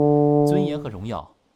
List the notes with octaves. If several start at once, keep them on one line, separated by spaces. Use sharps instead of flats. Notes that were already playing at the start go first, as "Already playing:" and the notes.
Already playing: D3